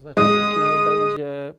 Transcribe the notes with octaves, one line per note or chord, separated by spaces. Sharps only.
G#3 D#6
D#6